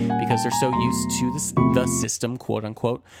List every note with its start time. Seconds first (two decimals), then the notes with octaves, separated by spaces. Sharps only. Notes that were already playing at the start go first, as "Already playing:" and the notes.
Already playing: A#2 G3 A#3 C#4
0.10 F#5 G#5
0.30 G5 A5
0.52 G#5 A#5
0.72 E2 B2 F#3 A3 A#5 C6
1.57 E2 C3 F3 A3 B5 C#6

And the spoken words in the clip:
because they're so used to this the system, quote unquote,